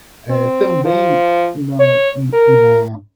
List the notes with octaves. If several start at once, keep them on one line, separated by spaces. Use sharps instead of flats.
C4
F3
C#5
A#4